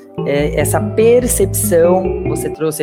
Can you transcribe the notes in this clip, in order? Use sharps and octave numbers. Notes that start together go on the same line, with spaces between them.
E3 G4 A4
A#1
G#2 F#4 G#4
G#3
E3
A#1
G#2
G#3
F#3 F4 G4
C2 F#4 G#4
B2 E4 F#4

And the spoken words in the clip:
é, essa percepção, você trouxe